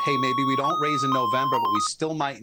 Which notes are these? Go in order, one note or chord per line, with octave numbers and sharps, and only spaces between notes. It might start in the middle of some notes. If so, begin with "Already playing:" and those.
Already playing: C#6
C#6
D#6
C6
A#5
C6
D#6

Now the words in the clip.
hey, maybe we don't raise in November, but we still might